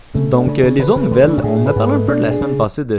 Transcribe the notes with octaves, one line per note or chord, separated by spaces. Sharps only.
C#3 A3
D4
C#3
G#4
C#3
D3 B4
C#3
A3
D3
D3 D4
C#3
G#2
A2 G#4
B4
G#2
A3
B2 D4
G#4
C#3